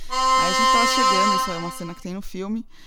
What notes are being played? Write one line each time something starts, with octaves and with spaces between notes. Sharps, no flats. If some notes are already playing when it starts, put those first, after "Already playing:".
C4 C6